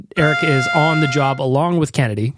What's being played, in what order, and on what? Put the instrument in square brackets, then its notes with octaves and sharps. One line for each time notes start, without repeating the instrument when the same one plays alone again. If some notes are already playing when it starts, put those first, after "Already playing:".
[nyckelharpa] F5